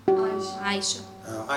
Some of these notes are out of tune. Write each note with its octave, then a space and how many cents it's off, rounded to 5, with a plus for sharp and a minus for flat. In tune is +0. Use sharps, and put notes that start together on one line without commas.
G4 -45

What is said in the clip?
Aisha. uh,